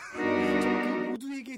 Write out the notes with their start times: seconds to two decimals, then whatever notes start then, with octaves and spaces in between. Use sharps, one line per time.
0.15 G3 B3 D4 D#4 F#4 A#4